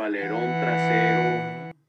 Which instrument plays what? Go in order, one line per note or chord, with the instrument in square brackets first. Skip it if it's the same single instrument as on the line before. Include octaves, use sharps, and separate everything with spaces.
[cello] E3 F#5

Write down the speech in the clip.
alerón trasero uh -huh.